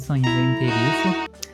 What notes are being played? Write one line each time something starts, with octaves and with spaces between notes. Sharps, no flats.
E4 A#5
D#4 F#4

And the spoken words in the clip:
sonhar em ter isso.